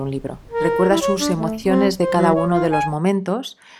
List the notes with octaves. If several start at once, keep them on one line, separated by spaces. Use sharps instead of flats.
A#4
E4
C#5
D4
A3
C4
C5
F#3
C#5
F4
G#5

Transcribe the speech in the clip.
un libro. Recuerda sus emociones de cada uno de los momentos,